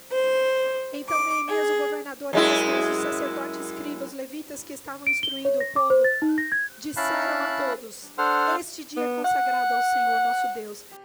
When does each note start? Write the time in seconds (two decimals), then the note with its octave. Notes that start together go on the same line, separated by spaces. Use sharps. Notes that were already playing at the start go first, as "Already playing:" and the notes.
0.11 C5
1.08 D6
1.47 G#4
2.33 F#2 G#3 E4
5.07 D7
5.23 G7
5.45 C#5
5.60 A#6
5.76 D6
5.90 C5
6.04 A6
6.22 D#4
6.38 A#6
6.52 G#6
6.97 C#4 E4 F5 A5 B5 F#6
8.18 D4 A4 C5 F#5 C6 F6
8.96 B3
9.25 F#5